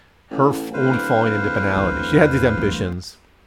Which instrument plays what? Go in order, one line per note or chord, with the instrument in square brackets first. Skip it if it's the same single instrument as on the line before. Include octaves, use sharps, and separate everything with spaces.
[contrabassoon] A1
[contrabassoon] D1 [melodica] B4 C5 F5
[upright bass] E2
A3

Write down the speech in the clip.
her own falling into banality. She had these ambitions,